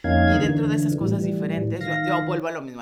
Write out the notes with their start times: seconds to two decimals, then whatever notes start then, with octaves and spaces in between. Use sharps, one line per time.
0.04 F2 A#3 C#4 D#4 F5 G#6
0.35 D3 E3
1.01 A2 E3 G3
1.81 D#3 F5 A#6